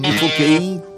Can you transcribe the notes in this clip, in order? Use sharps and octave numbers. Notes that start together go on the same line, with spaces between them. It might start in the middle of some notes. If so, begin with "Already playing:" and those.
F#3
G#2
D#3